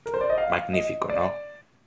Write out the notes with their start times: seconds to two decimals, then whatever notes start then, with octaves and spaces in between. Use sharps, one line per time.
0.06 A#4
0.14 C5
0.21 D5
0.30 D#5
0.38 F5
0.73 D#5
1.10 D5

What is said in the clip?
magnífico, ¿no?